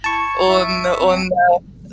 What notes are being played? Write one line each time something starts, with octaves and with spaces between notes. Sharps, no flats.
E4 A5 C#6
E5
C4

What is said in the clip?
Un, un